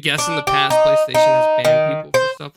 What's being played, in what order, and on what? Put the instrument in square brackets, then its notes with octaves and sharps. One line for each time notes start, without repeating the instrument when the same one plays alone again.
[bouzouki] D4
G4
D#4
D#4
D#3
C5